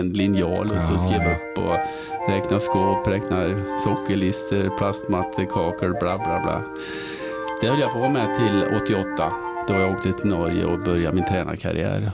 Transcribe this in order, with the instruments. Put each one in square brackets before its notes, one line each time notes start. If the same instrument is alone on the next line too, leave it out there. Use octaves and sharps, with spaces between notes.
[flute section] D#4 A#4 D#5
D5
D#5
D#5
G5
D#4 A#4 D5 F5
D#5 G5
G5
F4 C5 F5 A5
G5 A#5
D4 G4 C5
A5 C6
D#4 A4 C5
A5 C6
D#4 A4 C5 G5 A#5
A5 C6
A#5 D6
D#5
D#5
D5 F5
F5 A5
D#4 G4 A#4 G5 A#5
D#4 A4 C5 C6
D6
A5 C6
C6
A#5 D6
A5 C6
G5 A#5
D4 G4 C5 A5 C6
A5
F4 A#4 G5 A#5
A#5 D6
A5 C6
F5 A5
D5 F5
D4 F4 A#4 D#5
D5
D#5
D5 F5
D#5
D#5
D#5
D5
D#4 A#4 D#5 G5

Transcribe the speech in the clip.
en linjal och ja, så skrev ja. upp och räknade skåp, räknade sockerlister, plastmattor, kakor, bla bla bla. Det höll jag på med till 88 då jag åkte till Norge och började min tränarkarriär.